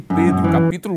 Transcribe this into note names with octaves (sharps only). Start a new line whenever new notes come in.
F#2
F#2
E3